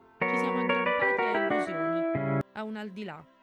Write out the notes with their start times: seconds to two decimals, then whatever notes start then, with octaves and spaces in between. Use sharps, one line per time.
0.21 F#3 B3 A#4 C#5
0.69 A#4 C#5
0.86 B4 D5
1.02 G4 B4
1.19 F#4 A#4
1.34 E4 G4
1.50 D4 F#4
1.67 E4
2.15 C#3 G3 C#4